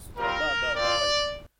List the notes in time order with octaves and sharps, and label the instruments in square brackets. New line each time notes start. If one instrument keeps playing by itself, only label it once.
[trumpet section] G3 C4 F4 A#4
C4 F4 D5